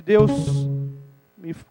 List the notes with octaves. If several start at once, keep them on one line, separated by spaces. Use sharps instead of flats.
C#3
C#4
D#3
C#3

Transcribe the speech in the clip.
Deus me